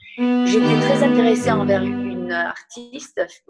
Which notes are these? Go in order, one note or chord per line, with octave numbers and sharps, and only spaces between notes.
B3
D#3 A3 D#4 G4 B4
B3
G2 D#3 G3 B3